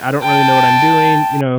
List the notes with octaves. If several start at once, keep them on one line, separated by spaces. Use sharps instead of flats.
G5 A5